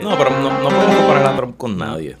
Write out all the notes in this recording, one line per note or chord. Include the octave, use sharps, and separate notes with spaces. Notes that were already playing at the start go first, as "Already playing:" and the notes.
Already playing: A#3
C4
C#3
C4
G3 C4
G#3
G3 C4
C#3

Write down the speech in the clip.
No, pero no, no, podemos comparar a Trump con nadie.